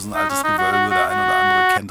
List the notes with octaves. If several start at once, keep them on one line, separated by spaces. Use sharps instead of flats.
D#4
C#4
D#4
F#4
F#4
F#4
F#4